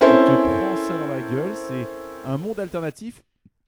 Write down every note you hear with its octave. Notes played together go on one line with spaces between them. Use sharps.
C4 C#4 E4 A4 A#4 C5